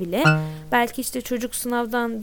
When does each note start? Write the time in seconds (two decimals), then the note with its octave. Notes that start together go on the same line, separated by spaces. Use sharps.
0.24 D#3 F6 F#6 E7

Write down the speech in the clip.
bile belki işte çocuk sınavdan